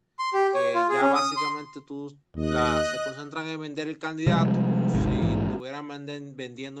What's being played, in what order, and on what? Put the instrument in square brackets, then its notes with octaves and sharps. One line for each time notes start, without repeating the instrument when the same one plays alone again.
[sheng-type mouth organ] C6
G4
C#5
F4
G#4
C#4
D#6
C6
[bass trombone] D#2 [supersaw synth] D#5 F#6
[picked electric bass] C3 F3 G3 G#3
D1 G#1 G#2 C3
A#1 G#2 E3